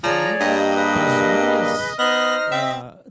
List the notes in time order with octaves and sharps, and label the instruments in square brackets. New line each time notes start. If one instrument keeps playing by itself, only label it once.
[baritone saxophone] F3 [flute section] G#4 C#5 D5 [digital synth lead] A#5
[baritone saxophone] G2 [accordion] G3 A#3 [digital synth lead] D#5
[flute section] G#4 B4
[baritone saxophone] B3 [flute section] D#4 C5 F6 [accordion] D#5 [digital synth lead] A#6
[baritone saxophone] C4 [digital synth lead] E5